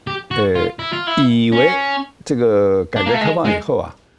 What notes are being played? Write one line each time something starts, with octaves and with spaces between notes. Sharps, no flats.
G4
F#4
F4
E4
F4
E4
C#4
D4
A#3
A3
G#3
G#3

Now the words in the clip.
呃，以为这个改革开放以后啊，